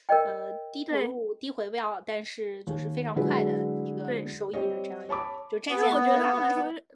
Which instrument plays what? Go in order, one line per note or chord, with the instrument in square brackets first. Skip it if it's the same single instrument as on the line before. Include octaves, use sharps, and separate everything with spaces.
[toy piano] A#4 C#5 D#5 G5
[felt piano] D#2
D3 F#3 G#3 E4 G#4 B4
G3 C4 G4 C#5 D#5
C#5 A5 B5 D6
[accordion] B3